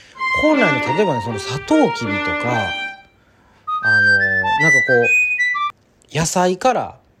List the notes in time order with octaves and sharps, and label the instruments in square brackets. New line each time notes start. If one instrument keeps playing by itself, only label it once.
[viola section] C6
D4
A#5
G4
A#4
D4
G5
[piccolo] D#6
G6
A6
A5
B6
G6
D#7
B6
D6